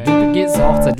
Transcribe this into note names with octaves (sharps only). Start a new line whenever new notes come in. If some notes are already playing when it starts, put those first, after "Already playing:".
D4
D2